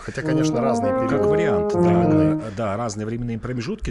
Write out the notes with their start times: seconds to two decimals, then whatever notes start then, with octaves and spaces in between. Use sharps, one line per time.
0.22 D#3
0.52 A#3
0.82 C4
1.13 G#3
1.73 F3
2.02 D#3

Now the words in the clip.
Хотя, конечно, разные периоды. Как вариант, временные. да. Да, разные временные промежутки.